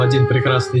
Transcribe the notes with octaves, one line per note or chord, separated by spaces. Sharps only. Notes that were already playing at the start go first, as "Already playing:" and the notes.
Already playing: G#4
G#4
G4